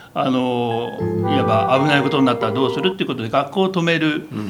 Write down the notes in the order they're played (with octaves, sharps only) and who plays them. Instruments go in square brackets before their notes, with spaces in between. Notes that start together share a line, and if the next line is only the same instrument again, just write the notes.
[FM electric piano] G#5
G#2 F3 A4
[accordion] G4 B4
[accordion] A#3 [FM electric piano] A#5 C7
[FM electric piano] G4 B5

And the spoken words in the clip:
あのいわば危ないことになったらどうするっていうことで学校を止める